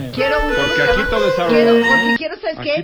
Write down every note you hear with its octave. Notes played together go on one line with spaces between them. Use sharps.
A4
B4
C5
A#3
A#5